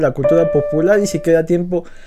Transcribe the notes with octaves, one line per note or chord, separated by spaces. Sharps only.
D5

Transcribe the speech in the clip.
la cultura popular y si queda tiempo